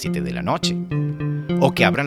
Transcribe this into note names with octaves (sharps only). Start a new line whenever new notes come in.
F3
F3
D3
D3
F3
F3